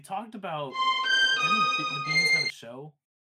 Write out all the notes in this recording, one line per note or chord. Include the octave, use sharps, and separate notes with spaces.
C6
G6
D#6
C7